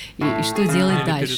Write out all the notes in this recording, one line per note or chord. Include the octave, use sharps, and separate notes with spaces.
A2
G#4
C#3
B2